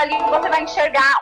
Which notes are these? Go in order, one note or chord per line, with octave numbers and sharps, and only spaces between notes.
A5
E4
B4
F#5
E5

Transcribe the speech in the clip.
ali e você vai enxergar